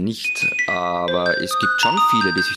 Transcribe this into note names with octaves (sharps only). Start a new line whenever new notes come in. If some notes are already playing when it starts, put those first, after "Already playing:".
D#7
D#7
B6
C5
G6
D#6
F#6
A#5
D#6
G6
G6